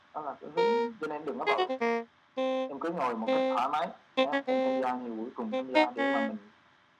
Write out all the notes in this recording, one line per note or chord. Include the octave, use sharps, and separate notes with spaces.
A#4
G#4
F#4
C4
A#3
C4
C4
C4
C#4
C4
C4
D#4
C#4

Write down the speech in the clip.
đó là cái hướng cho nên đừng có vội em cứ ngồi một cách thoải mái em em tham gia nhiều buổi cùng tham gia để mà mình